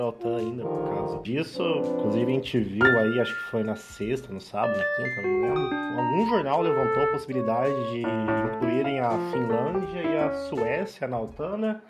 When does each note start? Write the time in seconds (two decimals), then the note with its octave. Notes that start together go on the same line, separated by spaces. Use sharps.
0.19 F4
0.62 D3 D#3 F3 D#4 G4 A#4
1.55 F3 C4 D4 B4
2.81 F6 A6
4.64 D5
4.81 A6
5.05 C7
5.24 F#4
5.43 G5
5.56 D#6
5.72 D4
5.98 A#5
6.29 B5
6.60 A4
7.33 C#5
8.04 A2
8.28 A2
8.45 A3
8.62 E4
8.84 F5
9.10 F3
9.33 A#4
9.50 A3
9.75 G4
10.04 E4
10.21 C#4
10.57 A4